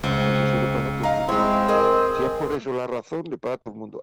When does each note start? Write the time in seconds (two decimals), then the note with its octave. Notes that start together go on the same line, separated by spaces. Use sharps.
0.03 C#2 C4
1.03 D#4 F5 A#5
1.29 G#3 C4 E4 C#5
1.68 G#4 A#4 C5 D#5